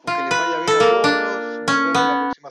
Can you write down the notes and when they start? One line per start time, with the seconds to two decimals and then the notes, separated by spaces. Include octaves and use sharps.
0.07 F4
0.31 B4
0.67 A4
0.80 A#3
1.04 D4
1.68 C#4
1.95 B3